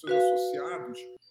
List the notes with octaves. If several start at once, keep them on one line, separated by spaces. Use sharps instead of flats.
F#4 B4 F5